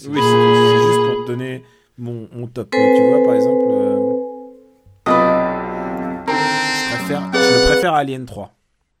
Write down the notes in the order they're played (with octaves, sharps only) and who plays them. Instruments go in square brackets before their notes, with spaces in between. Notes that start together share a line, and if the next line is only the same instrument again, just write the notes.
[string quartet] A#2 [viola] G#4 [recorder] B5
[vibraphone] C4 A4 B4 C5 G#5
[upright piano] B1 C3 F4 [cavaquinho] B4 D5 D#5
[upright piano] D3 D#3 [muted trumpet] C4 [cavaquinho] A#4
[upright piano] F#2
[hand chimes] C4 G#4 B4 [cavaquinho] D5 F5 [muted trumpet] F#5